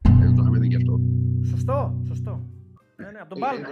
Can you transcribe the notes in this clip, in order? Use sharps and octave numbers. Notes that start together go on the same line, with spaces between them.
F#2 B2